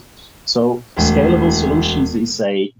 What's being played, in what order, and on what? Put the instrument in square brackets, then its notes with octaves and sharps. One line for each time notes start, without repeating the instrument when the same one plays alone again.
[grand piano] E1 D2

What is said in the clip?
Mm-hmm. So Scalable Solutions is a